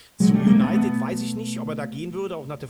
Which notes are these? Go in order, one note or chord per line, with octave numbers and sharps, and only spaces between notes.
B2 F#3 G#3
G3 A3
G#3 A#3
A3 B3
A3 B3